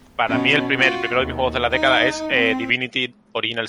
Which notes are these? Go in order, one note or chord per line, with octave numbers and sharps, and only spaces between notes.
B2 C#4
F4 F#4
D#2
D#4
C4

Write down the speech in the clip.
para mí el primer, el primero de mis juegos de la década es Divinity Original